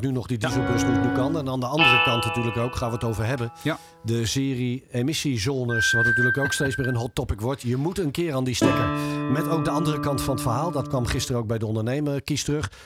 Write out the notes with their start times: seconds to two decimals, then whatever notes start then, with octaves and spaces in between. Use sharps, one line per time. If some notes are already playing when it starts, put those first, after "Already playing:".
0.49 G1 C2 C#4 A#4 B4 F#5
1.79 E3 A4
5.70 G6
8.62 D3 E4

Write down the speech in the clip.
nu nog die dieselbus nu het nu kan. En aan de andere kant natuurlijk ook, gaan we het over hebben. Ja. De serie emissiezones, wat natuurlijk ook steeds meer een hot topic wordt. Je moet een keer aan die stekker. Met ook de andere kant van het verhaal. Dat kwam gisteren ook bij de ondernemer kies terug.